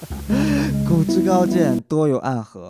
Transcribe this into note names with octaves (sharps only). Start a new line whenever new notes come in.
C#2
C#3 G#3
C#2
C#3 G#3
G3
B3 E4
G3
B3 E4